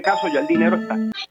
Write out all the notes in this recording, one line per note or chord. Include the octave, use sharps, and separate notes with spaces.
D#5 A5
A3